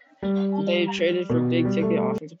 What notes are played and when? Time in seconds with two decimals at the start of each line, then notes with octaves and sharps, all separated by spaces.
0.23 G3
1.30 B2
1.65 G3
1.82 A3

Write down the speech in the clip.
They traded for big ticket offensive